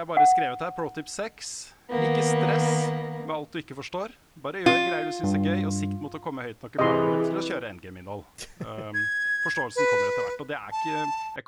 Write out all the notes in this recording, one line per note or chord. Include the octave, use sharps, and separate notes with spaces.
F#5
D#3 A#3 B3
F4
G2
C3 E3 G#4 D#5 C6
G#6
B4
A5